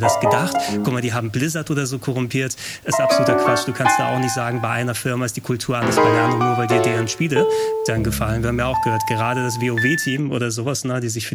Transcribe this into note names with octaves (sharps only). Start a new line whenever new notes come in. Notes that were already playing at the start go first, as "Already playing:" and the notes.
D5 E5 F5 A#5 B5
G#4 D#5 G5 A5 B5
C#4
F5
G#2
E5 A#5 C6
C#4 C#5 D5 D6 D#6 D7
D4 F#4
C#6 E6 F6 G6 A6
G5 G#5 C6 F#6 A6 C7
F2 A2 C3 E3
D#4 G#4 A#4 G5 B5 C6
F#5 D6
F4 F#4 A4 C#5 E5
A4
C#2
A5
A6